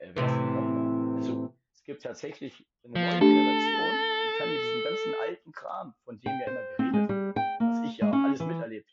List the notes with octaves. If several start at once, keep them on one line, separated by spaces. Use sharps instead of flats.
A2 C3 E3
F3
A3 D4 G4 A4
G5
C5
C4
G#3
G3
G5
A#3
G#3
C#4
E3